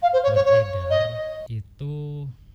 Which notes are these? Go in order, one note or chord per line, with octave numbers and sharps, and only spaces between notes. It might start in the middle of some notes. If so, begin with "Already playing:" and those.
F5
C5
C#5
C#5
C#5
D#5